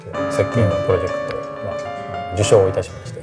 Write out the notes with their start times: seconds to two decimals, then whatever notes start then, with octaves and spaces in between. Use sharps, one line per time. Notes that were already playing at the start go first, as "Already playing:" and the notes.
0.13 D2 C#3 D5
0.33 D5
0.52 D5
0.71 D5
0.90 C#5
1.09 D5
1.29 D5
1.56 D5
1.71 D5
1.85 F5
2.14 F5
2.42 D2 C#3 D5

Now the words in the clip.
設計のプロジェクトが、受賞をいたしまして。